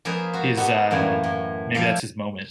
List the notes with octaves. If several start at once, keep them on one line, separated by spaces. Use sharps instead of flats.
F3 A#3 G#4 A#4 B4 D#5
F#4 C5
B3 D#4 F#4 G4 A4
F#2 A2 E3 A#3
A2
F3 E4 G4 A4 D5 F5